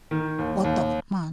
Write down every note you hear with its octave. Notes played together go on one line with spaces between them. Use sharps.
D#3
D#2
D#2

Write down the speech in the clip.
我懂嘛。